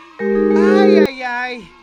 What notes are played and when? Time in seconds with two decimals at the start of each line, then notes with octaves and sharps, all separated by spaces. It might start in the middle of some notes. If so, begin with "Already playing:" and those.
0.19 G#3 G4 A#4
0.35 D#4 G#4
0.50 G#3 G4 A#4
0.67 D#4 G#4 C5
0.82 G#3 G4 A#4